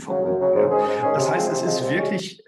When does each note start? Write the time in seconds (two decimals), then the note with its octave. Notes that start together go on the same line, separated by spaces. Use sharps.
0.09 C#3 F#3
0.24 F#2
0.40 C#3 F#3
0.56 G#2
0.71 D#3 G#3 C#4 G#4
0.87 G#2
1.02 D#3 G#3 C#4 G#4
1.18 C3
1.34 F3 G#3 C4
1.49 C3
1.65 F3 G#3 C4
1.80 C2
1.96 A#2 G#3 C#4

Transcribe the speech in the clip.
verbunden, ja. Mhm. Das heißt, es ist wirklich,